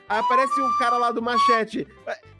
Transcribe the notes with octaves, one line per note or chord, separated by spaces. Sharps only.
A#5
B5
C6
C#6
D6
C#6